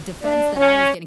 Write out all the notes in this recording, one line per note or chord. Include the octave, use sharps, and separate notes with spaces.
D4
C#4